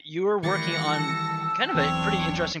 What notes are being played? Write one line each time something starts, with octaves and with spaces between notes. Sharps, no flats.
D#3 E3 G3 A3 D4 E4 A#6 C#7
A5 E6
E1 B1 E3 C4 D4 C#5